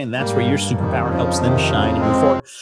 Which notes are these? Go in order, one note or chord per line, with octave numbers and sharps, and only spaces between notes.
G#2 G3 A#3
G2
F2 D#3 G3
G3
C#3 F3
C3 D#3
C#3
G#3 C4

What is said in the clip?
And that's where your superpower helps them shine and move forward.